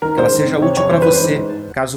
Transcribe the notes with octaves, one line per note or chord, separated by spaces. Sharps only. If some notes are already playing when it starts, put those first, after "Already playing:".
D#3 A#4
G#2 C5
D#3
C4
C3 C#5
F2 C#5
E3 C5
E3 B4
C5
G#2
G#2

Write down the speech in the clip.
que ela seja útil para você caso